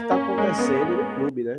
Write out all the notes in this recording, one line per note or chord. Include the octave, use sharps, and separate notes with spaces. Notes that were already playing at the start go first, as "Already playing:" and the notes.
Already playing: A#3
C#4
G#3
B3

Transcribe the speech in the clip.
está acontecendo no clube, né?